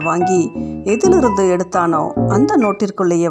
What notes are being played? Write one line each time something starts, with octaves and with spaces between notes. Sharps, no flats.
E7
F#5
E3
D#2
E7
D2
B5
D#6
D4
A#1
G#4
D7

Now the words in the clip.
வாங்கி எதிலிருந்து எடுத்தானோ அந்த நோட்டிற்குள்ளேயே